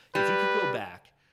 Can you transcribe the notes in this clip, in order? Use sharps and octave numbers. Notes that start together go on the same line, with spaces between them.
G3 B4